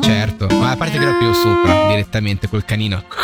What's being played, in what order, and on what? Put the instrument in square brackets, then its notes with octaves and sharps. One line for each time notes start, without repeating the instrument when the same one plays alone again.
[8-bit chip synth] C#3 A3
G3 D4 E4
[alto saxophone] F4 [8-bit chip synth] G#6 A6
[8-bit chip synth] C4 [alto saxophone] D#4